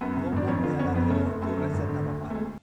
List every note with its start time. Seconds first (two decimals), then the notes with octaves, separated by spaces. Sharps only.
0.01 F#2 B3
0.17 C#3
0.32 G#1 D4
0.47 F2 C#4
0.63 D3 F4
0.79 F#1 C#4
0.94 F2 B3
1.10 C#3 A3
1.26 F1 A3
1.42 F#2 A3
1.58 D3
1.73 G#1
1.89 D3
2.05 D2
2.20 D2
2.30 A3
2.35 G#3